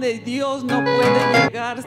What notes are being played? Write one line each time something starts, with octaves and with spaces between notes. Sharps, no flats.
C#3 G#5
B4
B2 G#3
E4 G4
C3 D#3 C#4 F5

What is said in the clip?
de Dios no puede llegar